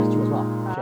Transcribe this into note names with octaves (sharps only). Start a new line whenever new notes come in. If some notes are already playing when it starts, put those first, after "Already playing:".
Already playing: A#2 G#3 D#4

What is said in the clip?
has two as well. oh, Shit.